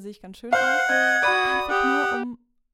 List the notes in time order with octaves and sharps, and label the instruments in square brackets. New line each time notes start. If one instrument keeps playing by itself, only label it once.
[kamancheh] C5 [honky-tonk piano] F5 G6 [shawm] F#5
[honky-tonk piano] C4 [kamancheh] D#5 [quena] G#6
[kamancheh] F#4 D#6 [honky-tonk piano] D5 B5
[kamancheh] G4 [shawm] F#5 [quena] D#6